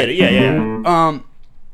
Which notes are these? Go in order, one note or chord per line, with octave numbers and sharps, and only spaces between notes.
F#2
G2
C3
D#3
A2